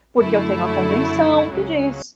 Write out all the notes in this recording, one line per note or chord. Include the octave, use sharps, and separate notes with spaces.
F#2 D3 A3 E4
C#2 C#3 F#3 C#4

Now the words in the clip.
porque eu tenho a convenção que diz.